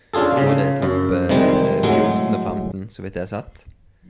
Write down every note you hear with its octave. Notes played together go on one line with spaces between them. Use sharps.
C#4 D4 F4 G#4 A4
C#3
F#2
C3 D#3 G3 G#3
A2 F#3 G#3